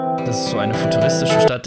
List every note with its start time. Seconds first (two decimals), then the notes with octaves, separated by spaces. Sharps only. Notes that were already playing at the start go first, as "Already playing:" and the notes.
Already playing: E3 C4
0.18 G3
0.46 G3
0.73 E3
1.01 E3
1.29 E3 A4